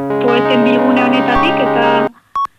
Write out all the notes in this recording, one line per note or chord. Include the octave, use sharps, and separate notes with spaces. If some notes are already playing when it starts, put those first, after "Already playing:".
Already playing: C#3
G#3
G#3
D#4
C#3
C#3
G4
D#4
G4
D#4
G#3
D#4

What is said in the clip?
poeten bilgune honetatik, eta